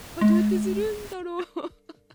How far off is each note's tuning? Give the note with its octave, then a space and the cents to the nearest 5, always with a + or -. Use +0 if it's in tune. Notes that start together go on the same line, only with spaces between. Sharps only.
G#3 +25